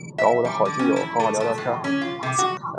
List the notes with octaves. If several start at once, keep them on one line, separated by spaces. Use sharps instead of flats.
E5
G3
D3
C#4
E4
A3
A3
A2
C#4
F4
C3
F#4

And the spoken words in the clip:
找我的好基友好好聊聊天，呃，